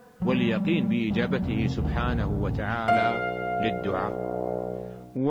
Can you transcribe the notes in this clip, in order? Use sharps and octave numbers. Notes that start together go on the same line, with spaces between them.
F#3 G#3
F#3 G3 A3
E1 C3
D1 A1 A2
B1 F5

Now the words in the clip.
واليقين بإجابته سبحانه وتعالى للدعاء.